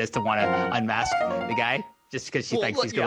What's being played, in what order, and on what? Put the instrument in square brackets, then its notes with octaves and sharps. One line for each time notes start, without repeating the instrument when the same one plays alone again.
[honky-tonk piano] A#5
F#5
[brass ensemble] F#2 F3 C4 F4 A#4 [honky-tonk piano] F5
[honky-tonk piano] F#5
A5
F#5
F5
[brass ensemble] F#2 F3 A#3 [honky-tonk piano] D#5
[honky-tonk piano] C#5
F5
A#5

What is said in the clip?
as to want to unmask the guy just because she well, thinks he's good yeah,